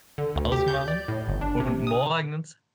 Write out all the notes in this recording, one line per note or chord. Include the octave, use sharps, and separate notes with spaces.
D3
D2
G4
G6
D5
A2
G1
D4
C3
D#6